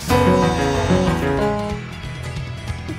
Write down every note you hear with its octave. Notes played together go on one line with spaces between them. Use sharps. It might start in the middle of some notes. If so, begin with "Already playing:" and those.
F#1 B3
F#3
E2
C#3
F#1
F#3
E2
C#3
G#3